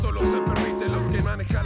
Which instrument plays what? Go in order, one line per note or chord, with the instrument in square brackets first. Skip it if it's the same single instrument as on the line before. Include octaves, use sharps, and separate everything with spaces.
[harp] G#3 C#4 D#4 F4 F#4 A4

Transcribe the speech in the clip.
solo se permite los que manejan